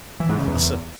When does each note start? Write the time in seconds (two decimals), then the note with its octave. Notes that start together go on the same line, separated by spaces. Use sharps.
0.20 E3
0.29 G#2
0.38 C#3
0.48 E2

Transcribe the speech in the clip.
Och så...